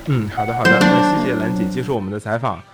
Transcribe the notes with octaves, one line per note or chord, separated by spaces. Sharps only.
F#5
F#3 C5
D4